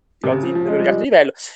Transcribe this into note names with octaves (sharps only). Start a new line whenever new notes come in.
C3
C#3
F3
F3
G#3
G3